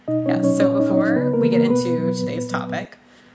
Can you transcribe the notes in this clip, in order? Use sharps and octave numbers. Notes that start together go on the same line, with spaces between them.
B2 D#4 D#5
C#4 C#5
F#3
C#4 C#5
A#2 C#4 C#5
D#4 D#5
F#3
D#4 D#5
C#3 B3 B4
A#3 A#4
E3
A#3 A#4
B2 B3 B4
F#3
A#2
F#3